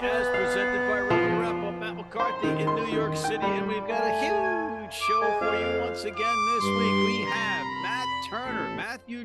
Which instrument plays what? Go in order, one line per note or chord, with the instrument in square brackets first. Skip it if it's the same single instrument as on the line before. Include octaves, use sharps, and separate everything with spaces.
[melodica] B3
[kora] F5
F3
[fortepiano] C5
D#3
C6
D#3
G5
G3
[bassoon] A3 [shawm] G#5
[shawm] D6
[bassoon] G#3 [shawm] G#5
[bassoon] F2 [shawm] F5
[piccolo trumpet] D6
[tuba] G2 [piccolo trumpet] C6
[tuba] C3 [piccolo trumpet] A#5
[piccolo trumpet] B5
[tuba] A1 [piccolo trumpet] A4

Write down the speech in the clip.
as presented by Rugby Wrap Up. Matt McCarthy in New York City, and we've got a huge show for you once again this week. We have Mat Turner, Matthew